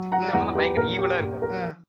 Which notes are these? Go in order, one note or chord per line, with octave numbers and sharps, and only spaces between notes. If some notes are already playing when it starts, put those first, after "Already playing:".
Already playing: F#3
F#5 A#5
E2 F#5 A#5
G4 B4
A#1 A#4
G4
A#1
A#4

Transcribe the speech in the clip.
இந்த அம்மா தான் பயங்கர ஈவலா இருக்கும்.